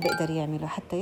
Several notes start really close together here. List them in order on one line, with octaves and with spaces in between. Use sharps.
G5 G#5 F6 G6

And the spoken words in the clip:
بيقدر يعمله حتى